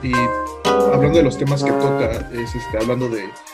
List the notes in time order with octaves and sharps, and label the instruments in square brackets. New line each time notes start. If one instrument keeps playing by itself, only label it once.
[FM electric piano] D#4 C5
[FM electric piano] G3 G#3 [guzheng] B3 C#4 B4
[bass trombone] C#3